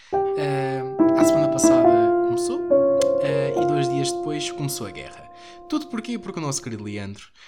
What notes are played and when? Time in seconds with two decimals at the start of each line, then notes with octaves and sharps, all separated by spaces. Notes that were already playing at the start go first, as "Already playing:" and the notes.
0.12 G4 G5
0.99 E4 E5
1.20 E4 E5
1.63 E4 E5
1.84 F4 F5
2.70 C#4 C#5
3.00 C5
3.28 A#4
3.56 F4 F5